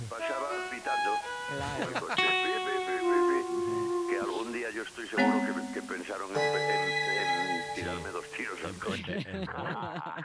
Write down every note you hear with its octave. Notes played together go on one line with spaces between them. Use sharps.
E4
F#4
G#5
B4
F#4
F4
F4
G#3 B3 C4 C#5 F#5 A#5
D3 G#5 B6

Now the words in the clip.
pasaba pitando. Claro. Muy coche, pi, pi, pi, pi, pi. Que algún día yo estoy seguro que, que pensaron en, pe- en- en tirarme Sí. dos tiros al coche.